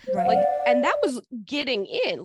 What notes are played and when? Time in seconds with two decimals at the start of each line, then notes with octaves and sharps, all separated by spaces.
0.07 C5
0.16 F5
0.26 F#5
0.35 D5